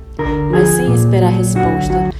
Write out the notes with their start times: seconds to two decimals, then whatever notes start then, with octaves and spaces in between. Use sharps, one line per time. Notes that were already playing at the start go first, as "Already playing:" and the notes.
0.19 D3 A#4
0.53 F3 G#4
0.87 A#2
1.21 F#3
1.55 D3 F#4
1.90 F#3 F#4